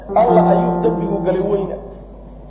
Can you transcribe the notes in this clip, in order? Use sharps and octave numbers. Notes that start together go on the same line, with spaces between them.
G3
F#3
F3
F#3
E3